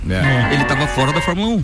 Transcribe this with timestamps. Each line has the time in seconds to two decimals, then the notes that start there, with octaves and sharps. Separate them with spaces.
0.24 C3 B3 D#4 F4
0.43 A3 A#3 C4 D4 E4
0.60 G#2 B3 F#4 D5 A5
0.74 F#4 G#4 C#5 D5
0.98 C2 C5 A#5
1.12 C5 C#5 A#5